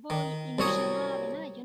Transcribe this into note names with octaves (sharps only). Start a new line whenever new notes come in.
D#3
C2 F#3 C#5 D#6